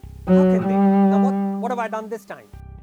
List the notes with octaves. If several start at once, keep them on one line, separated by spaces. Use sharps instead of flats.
F#3
G3